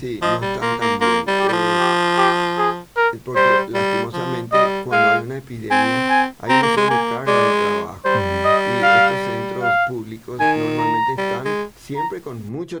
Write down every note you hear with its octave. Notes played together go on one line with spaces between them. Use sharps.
F3 D#5
G3
A#3 F4
A#3
A#3 F4
G3
G4
G3
F3
G4
G4
G#4
A#4
G3 C5
G3
F3
G3 D#5
G#3 F5
C4 G#5
G#5
C4 A#5
A#3
G#3
A#3 G#5
G#3 D5
G3 C5
D#5
F5
F5
D#3 G#5
A#5
G3
G#3
A#5